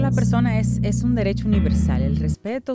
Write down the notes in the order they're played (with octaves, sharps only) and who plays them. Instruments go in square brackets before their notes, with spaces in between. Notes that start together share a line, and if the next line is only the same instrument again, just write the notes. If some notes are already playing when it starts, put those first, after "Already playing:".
Already playing: [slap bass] C2 B2 F#3 A3
D#2 D#3 F#3 A3